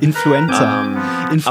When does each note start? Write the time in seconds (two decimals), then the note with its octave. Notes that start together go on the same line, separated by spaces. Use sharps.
0.15 A#4 B4 A#5
0.48 C4 G#5 D6 G6
0.94 F3 B3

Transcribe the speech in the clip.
Influenza. Ähm, Influenza.